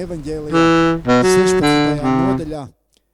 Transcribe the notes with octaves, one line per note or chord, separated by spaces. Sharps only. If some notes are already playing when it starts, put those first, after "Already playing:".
E3
B2
F#3
D3
C3